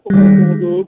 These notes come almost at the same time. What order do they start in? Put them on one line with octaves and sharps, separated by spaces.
G3 D#3 G#3